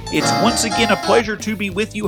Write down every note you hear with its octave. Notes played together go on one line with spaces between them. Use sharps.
A5
C#2 A#2 C#3 E3 A#3 C5
D4 D#4 G5
C4 F5 G#5
E4 F#5 G#5